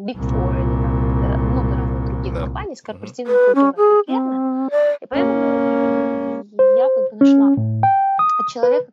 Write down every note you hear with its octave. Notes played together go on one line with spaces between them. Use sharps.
C2 A#2
B4
C#4
G#4
C4
D5
A#3 C#4
C5
C#4
A2
G5
D#6
B4